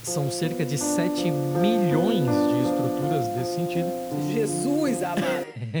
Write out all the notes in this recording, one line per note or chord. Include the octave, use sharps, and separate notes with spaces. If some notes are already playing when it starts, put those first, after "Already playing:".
F3
B3
D4
F3
F3
B3
D4
F3
F4
F3
C4
D3
F4
F3
C4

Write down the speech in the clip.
são cerca de 7 milhões de estruturas desse sentido. Jesus amado.